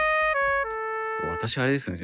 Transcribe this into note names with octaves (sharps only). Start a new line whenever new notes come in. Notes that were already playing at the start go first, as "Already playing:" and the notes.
Already playing: D#5
C#5
A4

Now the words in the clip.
そ私あれですよね。